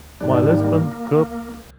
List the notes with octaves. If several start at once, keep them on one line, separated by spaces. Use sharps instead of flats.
G#2 D#3 G3 D4
A#3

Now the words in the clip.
mai ales pentru că